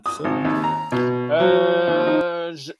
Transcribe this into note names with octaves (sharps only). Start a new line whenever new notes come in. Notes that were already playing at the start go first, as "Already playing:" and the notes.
D#6
G#1
D#2
A#5
B2
F#3
D#2
D#4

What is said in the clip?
tout ça, là? Euh,